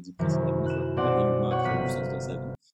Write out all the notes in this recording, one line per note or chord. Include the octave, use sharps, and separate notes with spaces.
F#2 C3 D#3 E3
F#6 E7
B2 C4 D5 F#5
C#5 F#5 G5 C#6
G1 C3 F5 F#6 B6 D#7